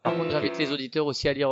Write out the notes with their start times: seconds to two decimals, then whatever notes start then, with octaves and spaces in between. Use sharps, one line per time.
0.06 E3 F3 C#4 F4 B4 E5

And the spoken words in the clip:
Par contre, j'invite les auditeurs aussi à lire.